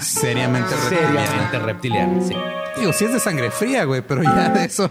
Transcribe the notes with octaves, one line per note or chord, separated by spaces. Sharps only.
A4
F#2
F#3
D3
E3
D3
F3
F3 F#3 B3 G#5
C#5 D#5 D6 G7
E7
F#3 A3 C4 G5 E6 F#6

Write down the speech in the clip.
Seriamente reptiliana. Seriamente reptiliana, sí. Digo, sí es de sangre fría, güey, pero ya de eso